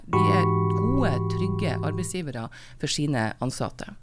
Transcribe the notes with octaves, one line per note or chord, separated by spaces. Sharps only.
G#2 E3 F#4 G4 B5 C#6